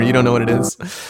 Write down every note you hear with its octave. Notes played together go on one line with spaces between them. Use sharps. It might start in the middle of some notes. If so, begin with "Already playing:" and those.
Already playing: A1 A2 E3 G3
A1
A2 E3 G3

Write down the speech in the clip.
You don't know what it is.